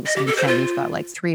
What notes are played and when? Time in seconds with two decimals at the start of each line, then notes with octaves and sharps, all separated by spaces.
0.06 D#5
0.16 G4
0.27 A4
0.37 C5
0.48 F4